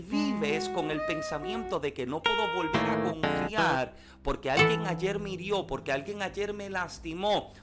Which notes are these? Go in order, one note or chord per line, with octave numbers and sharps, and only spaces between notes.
G#3
F#4
D#5
F#4
A#4
A2 D#3 E3 A3 A#3
F2 D3 G#3
E3
E3 A4 F#5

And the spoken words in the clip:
vives con el pensamiento de que no puedo volver a confiar porque alguien ayer me hirió, porque alguien ayer me lastimó,